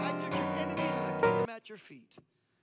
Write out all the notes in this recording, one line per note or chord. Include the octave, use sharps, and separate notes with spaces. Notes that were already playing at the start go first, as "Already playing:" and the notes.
Already playing: C3 F3 G#3 C4 D4
F#2 D#3 F#3 B3
F#2 D#3 F#3 B3
A#2 F#3 B3 A#4